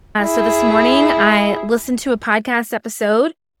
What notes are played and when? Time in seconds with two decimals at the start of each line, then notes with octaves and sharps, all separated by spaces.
0.23 E4 G#4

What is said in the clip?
Uh, so this morning, I listened to a podcast episode